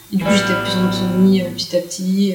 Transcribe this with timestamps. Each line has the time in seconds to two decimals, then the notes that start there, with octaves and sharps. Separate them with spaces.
0.21 A1 E3 F#3 G3 B3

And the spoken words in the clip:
Et du coup, j'étais plus en autonomie euh, petit à petit.